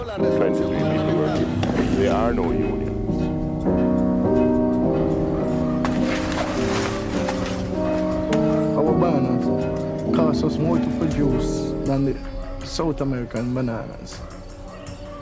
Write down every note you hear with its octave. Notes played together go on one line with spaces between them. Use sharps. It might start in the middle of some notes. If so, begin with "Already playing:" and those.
E3 G3 C4 D#4
G2 D#3 A3 D#4
E2 B2 F#3 B3 E4
F#3 B3 E4 G4
A2 G3 D#4 F#4
E2 D#3 F#3
F#2 F#3 B3 D#4 F#4
B2 F#3 B3 D#4 G4
E2 D#3 G3 C4 E4
D#3 F#3 B3 D#4 F#4
F#2 F#3 C4 D#4
A2 F#3 C4 E4 G4
G2 F#3 C4
F#3 C4 D#4
D#3 A3 D#4 A4
F#2 E3 B3 F#4
G2 D#3 G3 C4 D#4
E2 B2 A3 E4 G4
E2 B2 A3
D#3 G3 D#4 A4